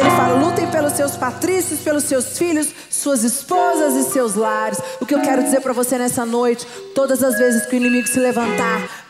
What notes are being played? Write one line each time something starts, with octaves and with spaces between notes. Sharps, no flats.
G2 B2 F4
F4 G4 C5 E5 A#5
D6
B4 C5 A5
C#4 D4 E4 D#5 F#5 A5
G4
D#5 G#6
G#6 E7 F7
F#3 G#4 B4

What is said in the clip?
Ele fala: lutem pelos seus patrícios, pelos seus filhos, suas esposas e seus lares. O que eu quero dizer para você nessa noite: todas as vezes que o inimigo se levantar,